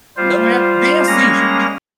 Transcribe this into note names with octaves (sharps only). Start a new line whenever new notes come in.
G3 F4 C5
G3 G#3 A#3 C#4 A#5 A#6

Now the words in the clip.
Não é bem assim, gente.